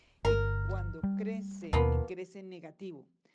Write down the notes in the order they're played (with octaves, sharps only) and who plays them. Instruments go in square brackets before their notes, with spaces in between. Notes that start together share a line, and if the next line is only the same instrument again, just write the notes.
[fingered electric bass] G1 [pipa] A#4
[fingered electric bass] G3
[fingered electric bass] D#2 B2 [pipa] F3 A#3 B3